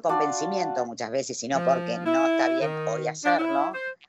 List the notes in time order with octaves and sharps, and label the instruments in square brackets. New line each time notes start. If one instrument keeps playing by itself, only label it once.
[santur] D4 F4 F#4 D5
[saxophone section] F3
E4
D#3
D4
E4
C5